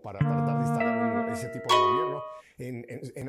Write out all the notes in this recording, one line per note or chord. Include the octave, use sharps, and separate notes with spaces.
D3 A#3
A#4 E5
F#4 D#5 B5 C#6